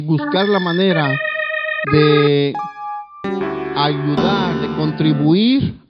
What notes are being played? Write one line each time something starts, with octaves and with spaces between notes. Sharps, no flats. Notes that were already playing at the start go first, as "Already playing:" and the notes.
D4
A6
D5
D#5
G#4
G#5 D6
G3 C#4 F#4
D2 E4 F#4 G4
D#2 D3 F3 A3
C#3 A3 C4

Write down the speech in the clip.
buscar la manera de ayudar, de contribuir